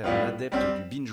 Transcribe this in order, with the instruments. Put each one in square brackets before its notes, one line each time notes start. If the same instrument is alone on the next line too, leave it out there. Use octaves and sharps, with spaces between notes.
[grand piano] A2 G3 B3 F4
G3 C4 G4